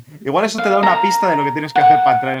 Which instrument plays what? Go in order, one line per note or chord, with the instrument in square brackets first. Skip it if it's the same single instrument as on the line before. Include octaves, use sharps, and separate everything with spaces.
[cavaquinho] F5
A#5
F#5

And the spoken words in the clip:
igual eso te da una pista de lo que tienes que hacer para entrar en